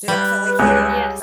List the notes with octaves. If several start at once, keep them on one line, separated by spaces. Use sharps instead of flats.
G3 B4
C#2